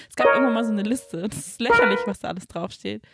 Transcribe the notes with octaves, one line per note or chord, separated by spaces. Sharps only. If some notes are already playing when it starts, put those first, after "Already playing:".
D#5
A#4 C#5
A#4
B4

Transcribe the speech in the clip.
Es gab irgendwann mal so eine Liste, das ist lächerlich, was da alles draufsteht.